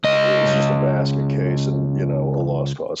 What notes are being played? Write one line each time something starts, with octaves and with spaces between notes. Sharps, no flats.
C#2 D#5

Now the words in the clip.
is just a basket case and you know a lost cause.